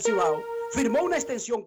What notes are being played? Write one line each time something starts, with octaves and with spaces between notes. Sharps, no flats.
A#4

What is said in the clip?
Cibao, firmó una extensión